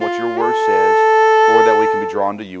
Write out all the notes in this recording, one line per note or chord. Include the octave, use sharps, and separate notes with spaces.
F4
G4
A4